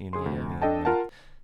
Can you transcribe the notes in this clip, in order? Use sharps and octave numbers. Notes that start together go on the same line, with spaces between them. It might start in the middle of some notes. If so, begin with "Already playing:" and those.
G#4 C6
D2
D4 A4 D#5 G5 A5
F4 A#4 F#5 A5